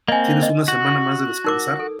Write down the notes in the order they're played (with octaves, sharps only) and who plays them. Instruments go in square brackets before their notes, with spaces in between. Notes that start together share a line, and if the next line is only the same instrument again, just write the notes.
[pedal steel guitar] A#3 C4 [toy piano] D#5 G#5
[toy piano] D#5
[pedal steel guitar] F#4
[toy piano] D#4 A#4 D6
A4